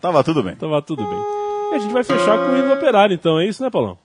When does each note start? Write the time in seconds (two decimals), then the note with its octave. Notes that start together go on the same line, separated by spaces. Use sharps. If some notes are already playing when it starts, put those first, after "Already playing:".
0.98 G#4
2.09 F3 C#4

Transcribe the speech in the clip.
Tava tudo bem. Tava tudo bem. E a gente vai fechar com o hino operário, então, é isso, né, Paulão?